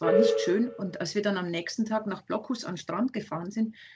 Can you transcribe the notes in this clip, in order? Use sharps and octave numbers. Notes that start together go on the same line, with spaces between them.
A4 A#4 C#5